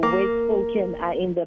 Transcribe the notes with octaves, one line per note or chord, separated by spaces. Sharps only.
A#3